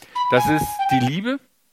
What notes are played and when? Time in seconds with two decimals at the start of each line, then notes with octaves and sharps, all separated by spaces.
0.15 B5
0.36 G#5
0.78 G5
0.89 G5